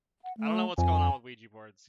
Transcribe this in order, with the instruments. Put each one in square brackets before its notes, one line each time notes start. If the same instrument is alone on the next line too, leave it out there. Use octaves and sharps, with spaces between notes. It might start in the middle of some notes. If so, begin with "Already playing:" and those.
[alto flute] F#5
A3
[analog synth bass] F2 [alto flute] G#5